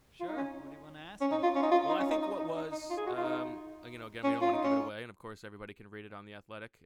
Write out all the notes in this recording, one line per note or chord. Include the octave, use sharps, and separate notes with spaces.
F4
D#4
C#4
C#4
D#4
F4
C#4
D#4
F4
D#4
C#4
D#4
D#4
D#4
D#4
D#4
F4
G#4
F#4
F4
D#4
C#4
F4
D#4
C#4